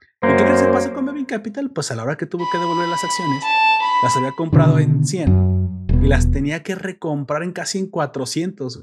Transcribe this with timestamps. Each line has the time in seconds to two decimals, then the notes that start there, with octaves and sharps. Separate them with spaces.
0.23 F#2 A#3 C5
2.42 B5
3.44 A5
3.82 B5
4.53 B2 D3 D#3
5.27 F#2
5.89 D#1 B2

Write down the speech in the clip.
¿Y qué crees que pasó con Baby Capital? Pues a la hora que tuvo que devolver las acciones, las había comprado en 100 y las tenía que recomprar en casi en 400.